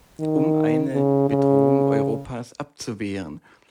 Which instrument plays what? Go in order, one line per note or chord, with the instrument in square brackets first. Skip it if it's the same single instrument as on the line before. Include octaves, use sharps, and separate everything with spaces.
[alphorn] D#3
C#3
C#3